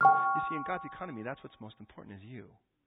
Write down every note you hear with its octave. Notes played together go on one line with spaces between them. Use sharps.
G5 C#6 F6